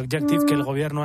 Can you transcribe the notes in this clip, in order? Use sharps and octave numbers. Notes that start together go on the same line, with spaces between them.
D4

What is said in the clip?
Objective que el gobierno